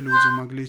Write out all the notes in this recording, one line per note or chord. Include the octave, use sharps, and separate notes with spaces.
C6 F#6 G6